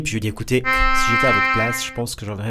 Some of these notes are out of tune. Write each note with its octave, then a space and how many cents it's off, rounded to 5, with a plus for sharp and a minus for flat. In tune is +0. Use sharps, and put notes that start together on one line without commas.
C4 +5